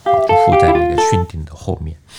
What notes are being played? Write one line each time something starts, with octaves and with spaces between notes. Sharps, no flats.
G4 F5
E5
A4 F5
G4
E4
F4
A4